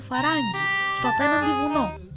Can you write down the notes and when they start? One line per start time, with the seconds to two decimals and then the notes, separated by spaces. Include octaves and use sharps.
0.14 A#5
0.54 G4
1.04 A5
1.21 D4
1.42 G#4
1.68 D#4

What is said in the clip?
φαράγγι, στο απέναντι βουνό.